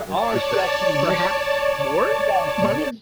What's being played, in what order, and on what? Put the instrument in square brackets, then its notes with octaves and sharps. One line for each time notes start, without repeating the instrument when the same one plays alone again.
[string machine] C#5 D5 A5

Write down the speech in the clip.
It's are just a- actually missed- Perhaps more you guys monster missed,